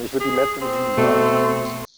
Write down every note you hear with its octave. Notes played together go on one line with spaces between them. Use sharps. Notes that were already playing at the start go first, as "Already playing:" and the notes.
G#4
C4
B2 A3